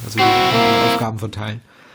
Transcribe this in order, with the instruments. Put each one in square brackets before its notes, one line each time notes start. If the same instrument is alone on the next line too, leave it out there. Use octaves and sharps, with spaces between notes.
[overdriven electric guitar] C4 E4 [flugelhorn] F#4
[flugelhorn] A#3